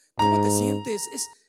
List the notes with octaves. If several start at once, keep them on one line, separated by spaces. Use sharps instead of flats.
G#2 A#5